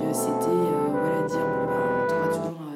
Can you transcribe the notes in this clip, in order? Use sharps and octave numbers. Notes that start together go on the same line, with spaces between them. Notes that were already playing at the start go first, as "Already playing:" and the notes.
Already playing: B2 A3 C4
A4
D2 C3 G3 C4
B4
E2 B2 G3 C4 B4
B4
G2 E3 A3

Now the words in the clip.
C'était euh, voilà, dire, bon, bah, tu auras toujours